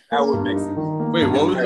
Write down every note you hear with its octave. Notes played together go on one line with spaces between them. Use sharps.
A#3
G2
D#4
D#3
A#3
G2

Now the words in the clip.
That would make sense. Wait, what was Yeah.